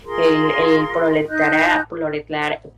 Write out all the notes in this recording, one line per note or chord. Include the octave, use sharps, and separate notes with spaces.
F4 G#4 A#4 C6
D#4 D#5 F#6 G6